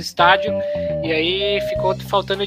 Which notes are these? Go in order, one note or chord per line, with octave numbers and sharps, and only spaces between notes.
D5
D#5